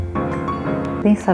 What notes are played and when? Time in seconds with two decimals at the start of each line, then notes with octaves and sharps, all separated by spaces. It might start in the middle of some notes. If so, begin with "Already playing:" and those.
0.15 F1 D#2 C#3 F3 G#3 C#6
0.31 C6
0.48 C#6
0.65 F1 D#2 C#3 F3 G#3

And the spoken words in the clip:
Pensa